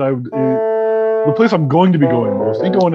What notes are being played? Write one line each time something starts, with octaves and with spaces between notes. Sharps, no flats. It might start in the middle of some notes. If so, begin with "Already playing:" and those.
A3
E3
C3
A2
B2